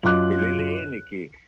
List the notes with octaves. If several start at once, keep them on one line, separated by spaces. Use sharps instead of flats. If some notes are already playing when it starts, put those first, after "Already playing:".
F#2 F4 D#5 D6 F#6